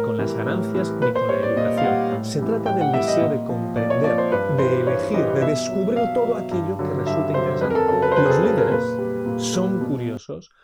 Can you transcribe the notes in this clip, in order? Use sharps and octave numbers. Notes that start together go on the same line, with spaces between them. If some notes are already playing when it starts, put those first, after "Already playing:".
Already playing: A2 A#4
E3 G3
A2
E3 G3
A#2 B4
C5
G3 C#5
D5
A#2 D#5
F5
G3 F#5
A2
E3 G3
A2 G5
F#5
E3 G3 E5
D#5
A#2
F3
A#2 D5
C#5
F3 D5
C5
G2 B4
E3 G3 C5
G2 C#5
E3 G3 D#5
B2 E5
F#3
B2 F5
F#3
G2
D3 F#3
G2 E5
D3 F#3 C5
F2 B4
A#4
A4
C#3 F#3 A4
B4
C5
F2 B4
G#4
A4
C#3 F#3 A4
A#4
A#2 B4
G3
A#2
G3
B2